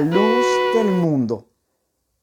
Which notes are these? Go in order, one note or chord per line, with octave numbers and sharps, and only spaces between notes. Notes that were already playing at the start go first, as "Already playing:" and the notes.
F#4 B4